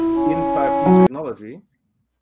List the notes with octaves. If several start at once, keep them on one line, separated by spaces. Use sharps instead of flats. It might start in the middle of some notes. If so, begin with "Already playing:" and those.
Already playing: E4
C#4
F#3